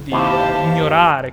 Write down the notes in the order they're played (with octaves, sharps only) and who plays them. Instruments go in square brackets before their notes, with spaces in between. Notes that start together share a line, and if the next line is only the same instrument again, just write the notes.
[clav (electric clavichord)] D#2 E4 [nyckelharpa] G4 C5 [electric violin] F5 A5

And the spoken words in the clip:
di eh, ignorare